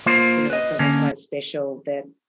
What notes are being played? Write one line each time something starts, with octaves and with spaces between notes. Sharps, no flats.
A#3 F4 C5
B4 D#5
D3 A#3 C#4